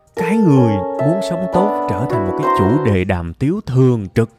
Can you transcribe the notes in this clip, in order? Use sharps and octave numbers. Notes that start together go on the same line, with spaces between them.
A4 A#4
C#4
E5 A5
B3 D4 B5
E4 F#4
C5 A#5 C6